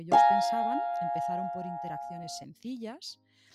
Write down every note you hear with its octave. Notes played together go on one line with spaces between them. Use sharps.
F5 G#5 A#5